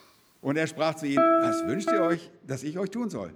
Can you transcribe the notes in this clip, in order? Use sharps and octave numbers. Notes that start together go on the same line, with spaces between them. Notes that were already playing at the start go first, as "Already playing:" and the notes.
E4
E4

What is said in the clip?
Und er sprach zu ihnen, was wünscht ihr euch, dass ich euch tun soll?